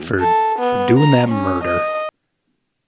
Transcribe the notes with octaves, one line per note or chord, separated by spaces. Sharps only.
A4
B3
A#5
C#4
D#5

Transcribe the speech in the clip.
for for doing that murder."